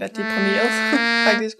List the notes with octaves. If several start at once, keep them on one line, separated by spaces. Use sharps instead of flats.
A3
A#3